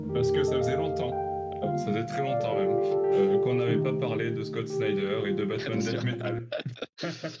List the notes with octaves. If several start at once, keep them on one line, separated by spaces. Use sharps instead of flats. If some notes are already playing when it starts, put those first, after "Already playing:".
Already playing: F2 D#3 A3 D#4 A#4
G4
G4
A4
D#5
F5
G5
D3 G3 A#3 F4 F5
F5
D5
A4
G4
F4
G4
A4
G4
G4
C3 D#3 A3 D#4
G4
F4
A#2 G3 C4 F4
F4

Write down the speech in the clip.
parce que ça faisait longtemps, ça faisait très longtemps même, qu'on n'avait pas parlé de Scott Snyder et de Batman Death Metal.